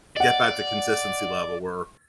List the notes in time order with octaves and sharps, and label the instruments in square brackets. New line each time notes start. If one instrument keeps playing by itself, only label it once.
[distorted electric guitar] D5 [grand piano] D#5 F#5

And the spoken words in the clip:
get back to consistency level where